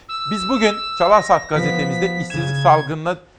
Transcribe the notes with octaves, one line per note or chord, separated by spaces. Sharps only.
E6
A#6
F3 B3 B6
C#3 G#6 E7